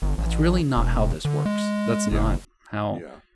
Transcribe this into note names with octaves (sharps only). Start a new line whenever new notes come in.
G1
A1
E1
D3
G#3
F#1